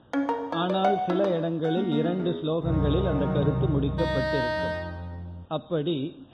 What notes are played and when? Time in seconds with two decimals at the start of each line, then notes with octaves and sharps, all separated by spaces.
0.13 C#4
0.29 A#4
0.52 E4
0.70 D5
0.84 F#5
1.10 E4
1.24 D5
1.64 F#5
1.76 A#3
1.92 A#3
2.04 D#3
2.19 E2
2.62 C2 F#2 D#3
3.98 D#4
4.51 F2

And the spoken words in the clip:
ஆனால் சில இடங்களில் இரண்டு ஸ்லோகங்களில் அந்த கருத்து முடிக்கப்பட்டிருக்கும் அப்படி